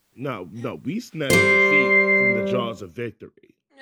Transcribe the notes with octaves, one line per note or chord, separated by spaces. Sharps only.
G3 C5 C7